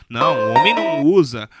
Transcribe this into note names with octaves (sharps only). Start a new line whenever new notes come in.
C5
A#5
E4